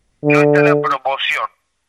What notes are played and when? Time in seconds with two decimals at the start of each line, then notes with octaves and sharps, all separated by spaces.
0.24 D3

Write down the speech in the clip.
no está la promoción,